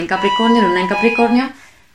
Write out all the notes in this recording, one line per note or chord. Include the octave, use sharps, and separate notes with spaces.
B5
G#5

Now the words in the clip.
en Capricornio, luna en Capricornio,